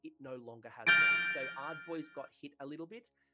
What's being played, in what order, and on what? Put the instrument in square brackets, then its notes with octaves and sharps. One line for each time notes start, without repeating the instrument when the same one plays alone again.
[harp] F6 G6 A6 A#6 D7